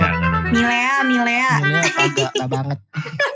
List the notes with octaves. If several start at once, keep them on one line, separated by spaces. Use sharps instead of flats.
A4
B4
C5
A4
F#4
G4
F#4
G4
G4
G4
F#4
E4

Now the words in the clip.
enggak enggak nonton. Milea, Milea. Milea kagak kagak banget.